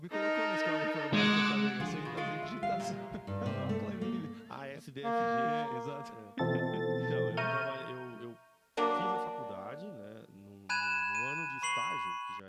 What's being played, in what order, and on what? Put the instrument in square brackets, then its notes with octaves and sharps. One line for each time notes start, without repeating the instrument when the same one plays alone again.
[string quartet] D#4 A4 A#4
[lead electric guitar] G#3 [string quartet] F#5 D6 E6
[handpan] D3 F3 [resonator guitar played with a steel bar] F4 G#4
[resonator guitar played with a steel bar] B2
G#3 F4
[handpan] E5
[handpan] G3 [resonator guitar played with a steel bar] F5
[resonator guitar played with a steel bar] A#2
[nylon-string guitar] G2
C3
A3
A#3
[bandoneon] A#3
[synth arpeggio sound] B2 E3 F3 C4 A4 A6
E5 A#5 C#6 F6 G6 D#7
[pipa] F#3 A#3 D4
[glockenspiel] G#5 B5 F#6 G#6 D#7 E7
D#7
B5 C#6 C7 F#7